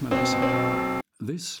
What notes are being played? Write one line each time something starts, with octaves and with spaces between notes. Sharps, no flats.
B2 C4
B2
C4
B1
B1